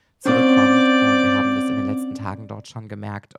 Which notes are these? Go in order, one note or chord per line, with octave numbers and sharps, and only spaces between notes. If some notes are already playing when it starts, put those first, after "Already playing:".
C4 C#4 C5 D5